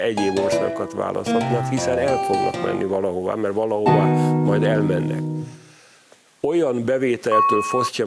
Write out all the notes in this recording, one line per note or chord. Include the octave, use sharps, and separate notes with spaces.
G#5
E2
E3
A#3
C3
F2
G4
G4
F3
B2 D#3 F#4 D#5 F#5 A5
C#6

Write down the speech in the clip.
egyéb országokat választhatnak, hiszen el fognak menni valahová, mert valahová majd elmennek. Olyan bevételtől fosztja